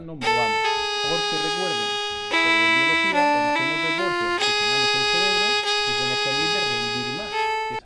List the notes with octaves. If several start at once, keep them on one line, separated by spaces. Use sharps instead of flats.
A4
G#4
E4
D4
E4
F4
G#4
G#4
A4